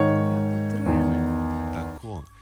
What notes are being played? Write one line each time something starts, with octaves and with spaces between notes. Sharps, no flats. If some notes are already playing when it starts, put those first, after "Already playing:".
Already playing: G#2 D#3 C#5
E2 D#3